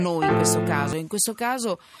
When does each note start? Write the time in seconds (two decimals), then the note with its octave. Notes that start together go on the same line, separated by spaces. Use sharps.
0.22 G4
0.28 A2 F3 A4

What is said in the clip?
noi in questo caso, in questo caso